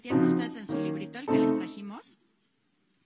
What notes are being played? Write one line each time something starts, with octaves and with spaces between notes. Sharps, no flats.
C#3 F3 C4 D#4 F#4
D#3 A#3 C#4
C#3 A3 C4 D#4 A4